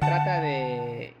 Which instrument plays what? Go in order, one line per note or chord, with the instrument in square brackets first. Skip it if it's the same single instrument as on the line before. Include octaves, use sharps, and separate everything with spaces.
[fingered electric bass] D3 [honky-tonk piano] F#5 A5